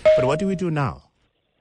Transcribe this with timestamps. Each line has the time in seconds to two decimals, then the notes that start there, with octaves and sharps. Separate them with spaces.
0.05 D#5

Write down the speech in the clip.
But what do we do now?